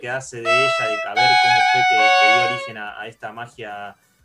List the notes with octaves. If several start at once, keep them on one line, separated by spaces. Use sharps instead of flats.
E5
F#5 G#5
C#5